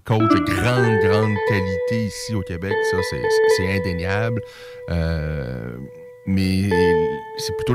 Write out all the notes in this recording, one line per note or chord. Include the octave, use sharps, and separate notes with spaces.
E4
D4
F#4
G4
A4
B4
A4
B4
A4
B4
A4
A4
B4
A4